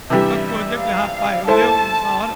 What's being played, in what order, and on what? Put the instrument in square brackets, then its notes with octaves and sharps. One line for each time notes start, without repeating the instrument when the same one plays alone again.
[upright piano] C3 E3 G3 D4 G4 [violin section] E5
[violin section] E5
F5
[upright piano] A3 E4 A4 C5 [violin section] A5